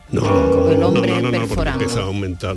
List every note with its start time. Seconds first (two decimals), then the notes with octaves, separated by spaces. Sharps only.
0.23 E3 G3 A#3 C#4
1.73 A#2 A#3 C#4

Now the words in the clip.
No, no, el no, hombre no, no, no, porque perforando. empieza a aumentar.